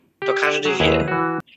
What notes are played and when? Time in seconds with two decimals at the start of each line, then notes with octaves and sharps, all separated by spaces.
0.22 G4
0.65 F#3 G#4
0.80 D#2 E4 G#4 B4 C5 A#5
1.08 E3 F#4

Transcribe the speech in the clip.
to każdy wie.